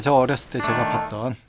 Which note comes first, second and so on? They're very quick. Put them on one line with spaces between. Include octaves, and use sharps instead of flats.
D4 A3 D#3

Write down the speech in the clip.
저 어렸을 때 제가 봤던.